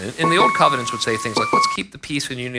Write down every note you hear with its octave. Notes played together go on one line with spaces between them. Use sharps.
C#6
C#6
D6
C#6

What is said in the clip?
And, and the old covenants would say things like, let's keep the peace and unity